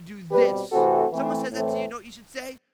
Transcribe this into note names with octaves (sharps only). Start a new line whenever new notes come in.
B2 G3 C4 G4 B4
C3 E3 A3 C4 F#4 A4
E3 A3 C4
A2 E3 A3 C4